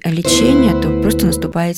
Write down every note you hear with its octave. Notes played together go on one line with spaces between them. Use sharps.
D2 B3 E4 B4 C5